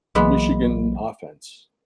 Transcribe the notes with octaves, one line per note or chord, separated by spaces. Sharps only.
B1 E3 F#3 G#3 A#3 B3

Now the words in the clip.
Michigan offense.